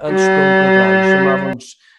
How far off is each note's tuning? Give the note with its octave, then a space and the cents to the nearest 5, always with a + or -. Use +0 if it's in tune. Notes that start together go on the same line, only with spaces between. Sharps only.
G3 -45